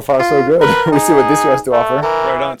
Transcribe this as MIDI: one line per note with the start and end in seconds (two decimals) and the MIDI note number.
0.20 0.47 65
0.61 0.91 70
0.61 0.82 71
0.92 1.66 63
0.92 1.58 68
1.71 2.02 57
2.03 2.49 52
2.03 2.35 70